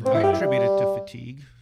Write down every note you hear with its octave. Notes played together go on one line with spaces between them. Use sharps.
C4
E4
G4
E4
G3